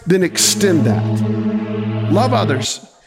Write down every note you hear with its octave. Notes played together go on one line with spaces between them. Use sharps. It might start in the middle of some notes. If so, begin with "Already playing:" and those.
A2 G#3 A3